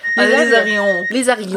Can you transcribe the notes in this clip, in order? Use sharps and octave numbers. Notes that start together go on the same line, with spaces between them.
A#6